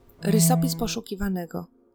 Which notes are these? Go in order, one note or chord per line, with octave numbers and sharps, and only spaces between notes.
E3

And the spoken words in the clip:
Rysopis poszukiwanego.